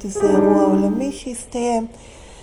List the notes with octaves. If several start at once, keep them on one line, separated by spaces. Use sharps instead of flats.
G3 D4 D#4 G4 G#4